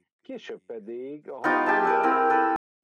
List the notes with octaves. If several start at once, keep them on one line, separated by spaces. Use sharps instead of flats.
B3 D#4 F4 G4
G4 G#4 E5 A5
A#4 B4 E5
C4 E4 A#4
A4 B4